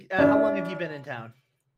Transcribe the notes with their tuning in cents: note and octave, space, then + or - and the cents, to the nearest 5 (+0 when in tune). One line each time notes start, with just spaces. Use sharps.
C#4 +45 E4 -25 D5 +5